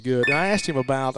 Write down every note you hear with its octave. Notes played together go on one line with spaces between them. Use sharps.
A6 C#7 D#7